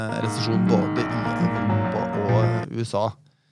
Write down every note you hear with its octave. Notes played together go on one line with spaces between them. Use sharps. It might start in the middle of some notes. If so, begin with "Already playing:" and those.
A#3
G#2
D#3
D#3 F#3
G#2
G#2
A#1
A#2
A#3
A#2 F3
A#3
G#2
F#3
F#2
A#3
F#2
A#2 F3
F3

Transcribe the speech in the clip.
resesjon både i Europa og USA.